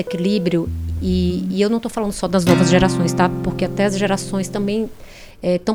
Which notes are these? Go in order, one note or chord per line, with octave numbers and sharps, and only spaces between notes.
B4
E2
F#3
C3 F3 G3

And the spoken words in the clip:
equilíbrio, e, e eu não estou falando só das novas gerações, tá? Porque até as gerações também estão